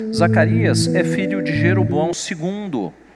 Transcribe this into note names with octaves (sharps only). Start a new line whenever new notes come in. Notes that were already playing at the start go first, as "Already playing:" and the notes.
Already playing: A3
A2
E3
B3
D4
A2
F3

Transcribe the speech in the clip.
Zacarias é filho de Jeroboão II,